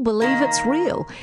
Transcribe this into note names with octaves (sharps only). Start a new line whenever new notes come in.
D#3 A#3